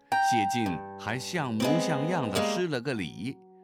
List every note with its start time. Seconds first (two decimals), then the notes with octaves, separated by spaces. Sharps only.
0.12 G5 A#5
0.66 G2
1.60 G#3 B3 C4
2.35 G3 G#3 A#3